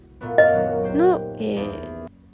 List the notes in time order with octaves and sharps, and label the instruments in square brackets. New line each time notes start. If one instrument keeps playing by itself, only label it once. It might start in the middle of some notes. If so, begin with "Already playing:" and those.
[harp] A#2 A3 B3
[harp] F#2 A#3 F6 [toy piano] D#5
[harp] D#1 F#3
G4 C5
E2